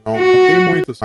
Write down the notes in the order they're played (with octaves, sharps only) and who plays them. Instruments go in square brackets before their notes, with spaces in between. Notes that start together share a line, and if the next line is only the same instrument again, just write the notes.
[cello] F#4